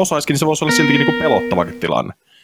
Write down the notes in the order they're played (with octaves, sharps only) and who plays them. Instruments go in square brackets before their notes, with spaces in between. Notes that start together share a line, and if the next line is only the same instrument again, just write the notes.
[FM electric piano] B3 [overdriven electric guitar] A#4